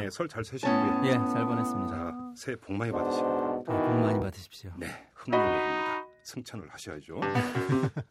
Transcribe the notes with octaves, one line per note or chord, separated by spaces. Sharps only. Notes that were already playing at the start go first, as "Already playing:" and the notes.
A2 B3 C#4 A5
G#2 B2 D4 C5
B2 D#3 E3 D#4
D#4 F#4 D#5 B5
G2
B3
F#2
C3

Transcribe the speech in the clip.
네, 설잘 새셨고요. 예, 잘 보냈습니다. 자, 새해 복 많이 받으시기 바랍니다. 네, 복 많이 받으십시오. 네, 흥룡의 해입니다. 승천을 하셔야죠.